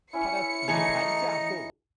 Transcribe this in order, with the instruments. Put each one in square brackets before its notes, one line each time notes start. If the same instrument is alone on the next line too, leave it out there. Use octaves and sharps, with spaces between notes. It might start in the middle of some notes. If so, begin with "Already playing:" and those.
[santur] C#4 E4 [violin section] C#7
[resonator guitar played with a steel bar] E3 A3 G#4 [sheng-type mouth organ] D#4